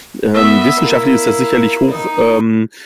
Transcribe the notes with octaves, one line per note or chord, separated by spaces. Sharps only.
B3 E5
A#3 E4
D#4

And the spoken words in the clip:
ähm, wissenschaftlich ist das sicherlich hoch, ähm,